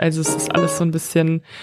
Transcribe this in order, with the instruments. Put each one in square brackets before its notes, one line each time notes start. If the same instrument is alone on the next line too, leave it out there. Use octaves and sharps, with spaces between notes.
[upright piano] D#2 D#3 C#4 G#4 [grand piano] A#4
[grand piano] C#5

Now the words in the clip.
Also es ist alles so ein bisschen